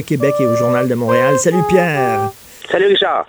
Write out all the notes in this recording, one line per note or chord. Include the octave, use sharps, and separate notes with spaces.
D5
C5
G#4
G4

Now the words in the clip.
Québec et au Journal de Montréal. Salut Pierre. Salut Richard.